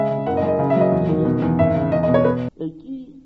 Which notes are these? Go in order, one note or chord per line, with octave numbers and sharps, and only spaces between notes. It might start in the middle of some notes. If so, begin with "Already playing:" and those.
Already playing: C#3 G#3 E5
C#3
F#1 F#5
D#5
F#2
D#5
C#3
E5
F#3 D#5
E2
D#3
B2
E2
G#1 E5
C#3
E2 D#5
D#5
B2
C#5
B4